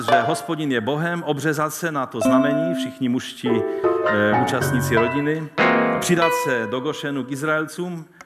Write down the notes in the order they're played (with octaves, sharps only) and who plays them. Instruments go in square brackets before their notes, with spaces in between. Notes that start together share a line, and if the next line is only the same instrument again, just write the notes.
[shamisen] D5 F5
[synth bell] C4 E5
[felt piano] E4 F#4 G4 A4
F4 F#4 A4 D#5 D#6
C5 D#5 C6 F6 A6 A#6
B1 C#4 F#5 G#5 A6 C#7
F#1 D#4 F#6 G6
E5 B5 B6 E7
[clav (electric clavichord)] E3 G#3 A#3 C4 F4 F#4
B4